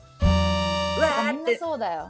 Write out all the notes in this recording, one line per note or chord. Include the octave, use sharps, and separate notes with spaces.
E2 F#3 D5 A#5